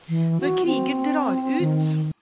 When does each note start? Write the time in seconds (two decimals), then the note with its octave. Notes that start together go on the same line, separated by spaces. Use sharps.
0.09 E3
0.40 F#4
0.66 C4
1.61 D#3